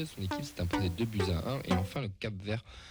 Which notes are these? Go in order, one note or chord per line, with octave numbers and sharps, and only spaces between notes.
D4
D4 B4 F#5 A#5
F#4 G4 A4
F#3 B3 C4 C5 B6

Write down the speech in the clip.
Son équipe s'est imposée 2 buts à 1. Et enfin, le Cap Vert